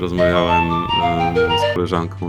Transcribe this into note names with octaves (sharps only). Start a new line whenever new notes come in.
D#5
C#6
A5
D6
A#5
F5
G5
A#4
A#5
D5